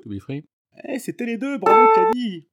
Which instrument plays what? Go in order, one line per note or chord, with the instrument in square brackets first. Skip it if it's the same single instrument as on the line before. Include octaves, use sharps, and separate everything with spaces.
[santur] A4